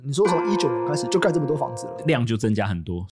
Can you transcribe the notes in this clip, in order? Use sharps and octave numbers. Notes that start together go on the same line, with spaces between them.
A#3 F4 B4 C5 A5